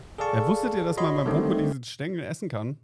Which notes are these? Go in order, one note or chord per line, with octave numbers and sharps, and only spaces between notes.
G#4 A4 D5 F5 A5 C#6
F#4 C#5 D#5 B5 C6
D3 D#3 G3 A3 C4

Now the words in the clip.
Ja, wusstet ihr, dass man beim Brokkoli Stängel essen kann?